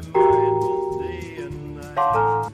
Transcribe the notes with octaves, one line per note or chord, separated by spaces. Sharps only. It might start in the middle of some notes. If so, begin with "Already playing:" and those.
F#4 G4 A#4 G5 A#5
F4
C#5 F5 F#5 A5 C6 D6
A4 G#5 A#5 F6